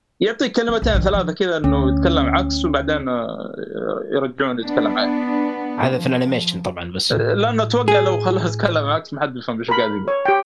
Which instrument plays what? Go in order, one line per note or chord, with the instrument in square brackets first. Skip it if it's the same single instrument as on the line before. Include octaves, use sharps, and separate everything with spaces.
[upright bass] C4
B1
A#1 D#3
C#3 F3
[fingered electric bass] D2 [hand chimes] C#4
[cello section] B3 D4
F3
[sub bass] A2
[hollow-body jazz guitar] G#4
[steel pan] A#4 B5
C#5
G4 G5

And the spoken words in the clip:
يعطيك كلمتين ثلاثة كذا إنه يتكلم عكس وبعدين آه، يرجعون يتكلم عادي. هذا في ال animation طبعا بس. لأنه أتوقع لو خلاه يتكلم عكس ما حد بيفهم إيش قاعد يقول.